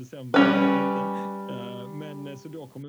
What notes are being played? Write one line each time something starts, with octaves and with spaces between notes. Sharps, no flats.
G3 C#4 B4